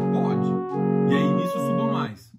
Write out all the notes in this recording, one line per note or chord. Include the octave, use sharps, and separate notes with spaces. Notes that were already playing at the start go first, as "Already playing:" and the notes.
Already playing: C#3 F#3 A#3 G#4
F#4
C#3 F#3 A#3 G#4
C#5
C#3 A#3